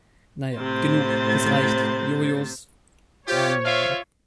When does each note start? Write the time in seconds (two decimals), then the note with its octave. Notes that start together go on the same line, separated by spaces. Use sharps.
0.56 A2 C3 C5 A6
3.28 F4 G4 C5 C#5
3.64 F4 E5 F5